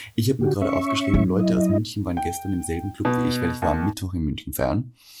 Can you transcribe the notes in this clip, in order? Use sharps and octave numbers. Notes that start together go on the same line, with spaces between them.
D3 F#4 G4
C#4 E5 C#6
F#3
E4 D#5
G5
B2
D#2